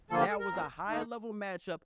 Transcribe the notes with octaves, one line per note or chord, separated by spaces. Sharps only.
D3 F3 A#3 F4 A4
G4
A4
A#4
A2 F3 C4
D3 A3 D#4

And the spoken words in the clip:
That was a high level matchup.